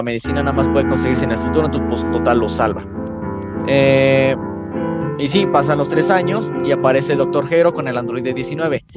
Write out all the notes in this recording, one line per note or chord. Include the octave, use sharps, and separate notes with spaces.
E2
E3 A3 E4
E2
E3 A3 E4
E2
E3 A3 E4
E2
E3 A3 E4
G2
E3 A3 C4
G2
E3 A3 C4
G2
E3 A3 C4
G2
E3 A3 C4
D3
G3 C4 F4
D3
G3 C4 F4
D3
G3 C4 F4
D3
G3 C4 F4
F3
C4 G4 A#4
F3
C4 G4 A#4
F3